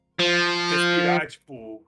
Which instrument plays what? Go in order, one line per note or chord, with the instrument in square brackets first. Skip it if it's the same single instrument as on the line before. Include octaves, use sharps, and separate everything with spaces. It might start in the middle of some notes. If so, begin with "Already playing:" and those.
[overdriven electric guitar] F3